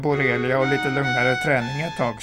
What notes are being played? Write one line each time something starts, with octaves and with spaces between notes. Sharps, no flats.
F#4 G#4
D#4 F#5
F#5
G#5 A5